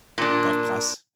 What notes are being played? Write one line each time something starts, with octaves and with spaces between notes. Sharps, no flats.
A#2 D4